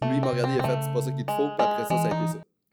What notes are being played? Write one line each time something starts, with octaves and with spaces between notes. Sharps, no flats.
C3 A3
C4
C3
C4
C3 C4
C#3 A3
G#3
G#3
E3 G#3
E3 D#4